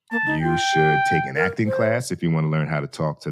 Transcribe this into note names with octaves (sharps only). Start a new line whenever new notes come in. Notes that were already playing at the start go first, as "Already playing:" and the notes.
A#3 A5
D#4
F4 G5
G4
A#4
C5